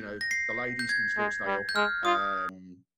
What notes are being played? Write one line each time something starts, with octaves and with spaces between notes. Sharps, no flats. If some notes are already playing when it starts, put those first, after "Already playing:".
Already playing: G6
A#6
C7
G6
G#6
G#3
G3
G6
G#3 F6
F4 D#6